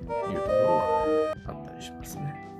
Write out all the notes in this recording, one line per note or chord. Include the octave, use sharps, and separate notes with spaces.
A#4 D5
G4
D5
G4
C5 D#5
A5
A#4
D#4